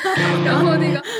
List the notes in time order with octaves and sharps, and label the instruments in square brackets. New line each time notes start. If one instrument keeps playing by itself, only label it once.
[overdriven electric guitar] D3 F3